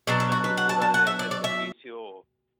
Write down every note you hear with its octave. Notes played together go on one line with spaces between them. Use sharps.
B2 F#3 D4 D5
A4
F#4
B4
F#5
A5
A5
F#5
E5
D5
D5
E5